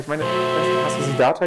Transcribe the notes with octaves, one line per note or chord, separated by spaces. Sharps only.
B1 F#3 A3 C5 E5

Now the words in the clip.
Ich meine, ich weiß nicht, hast du Siddhartha